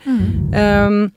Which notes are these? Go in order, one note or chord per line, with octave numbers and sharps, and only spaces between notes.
F#2 A2 F#3
F#1 D2 G#2 F#3
A#1 E2 A2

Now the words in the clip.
Mm. Um,